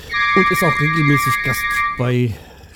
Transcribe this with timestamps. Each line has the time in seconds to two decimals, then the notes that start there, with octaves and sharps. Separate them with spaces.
0.09 D6 G#6 A#6 C7 C#7